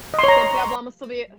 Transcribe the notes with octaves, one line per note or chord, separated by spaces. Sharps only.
C#5 D#5 A#5 C6